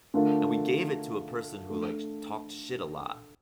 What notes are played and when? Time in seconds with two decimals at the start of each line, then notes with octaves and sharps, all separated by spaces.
0.14 D3 A3 D4 F4 A#4
1.70 A3 D4 A4